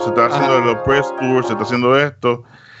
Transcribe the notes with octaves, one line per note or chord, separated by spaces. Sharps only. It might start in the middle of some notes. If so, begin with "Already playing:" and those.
Already playing: F3 G#3 D#4 C#5 F5
A#5
F3 G#3 D#4 F5 G#5
G3 C#4 F4 F5 G#5
D#5 G5
G3 C#4 F4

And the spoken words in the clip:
Se está haciendo Ajá. los press tours, se está haciendo esto.